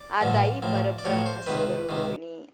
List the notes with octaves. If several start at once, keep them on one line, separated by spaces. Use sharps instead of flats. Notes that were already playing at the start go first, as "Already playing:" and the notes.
Already playing: D5
A1 G2 D3 F3
A1 A2 F3
D5
A1 A2 F3 C#5
C5
C#2 C3 D#3 B4
C#2 C3 D#3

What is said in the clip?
ಆ ತಾಯಿ ಪರಬ್ರಹ್ಮ ಸ್ವರೂಪಿಣಿ.